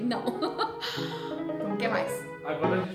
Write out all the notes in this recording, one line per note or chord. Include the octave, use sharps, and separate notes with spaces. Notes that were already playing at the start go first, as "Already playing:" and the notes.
Already playing: C#3 E3
A#4
F#4
G#4
A#4
C#3 E3 B4
A#4
D#4
E4
D#4
D#4
G#4
B4
C#5
B4
A#2 F#3 G#4